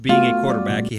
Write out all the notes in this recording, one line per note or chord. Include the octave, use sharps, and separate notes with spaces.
A3 B3 F4 F#4
G3 D5
A#2 C#3 A3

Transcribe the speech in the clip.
being a quarterback. He